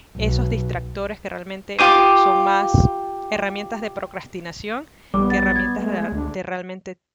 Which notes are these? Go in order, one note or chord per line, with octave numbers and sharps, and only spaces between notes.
B1
F4 G4 D6 D#6
A#1 G3 B3 D6
F#5 A6
G#6
G#3 A3
D2 D4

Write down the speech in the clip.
esos distractores que realmente son más herramientas de procrastinación que herramientas de realmente